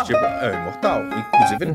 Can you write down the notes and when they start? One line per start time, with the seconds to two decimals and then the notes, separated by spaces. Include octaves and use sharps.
0.14 D#5
0.22 C#4 F5
0.53 G#4
0.83 C#4
1.11 G#4
1.33 G#5
1.42 C#4 G5